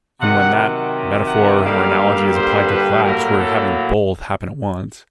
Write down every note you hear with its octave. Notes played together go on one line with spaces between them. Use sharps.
C3 D#3 F#3 F#5
F#5
G2 D3 G3 A#3 F5
C5
B4
A2 F#3 A#3 A#4
A4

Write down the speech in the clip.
And when that metaphor or analogy is applied to a collapse, we're having both happen at once.